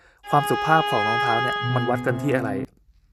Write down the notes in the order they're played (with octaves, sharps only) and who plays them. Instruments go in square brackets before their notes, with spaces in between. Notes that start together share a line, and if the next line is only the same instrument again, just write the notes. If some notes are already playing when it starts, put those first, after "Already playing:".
[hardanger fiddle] G#4
[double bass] B2
C3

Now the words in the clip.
ความสุภาพของรองเท้าเนี่ยมันวัดกันที่อะไร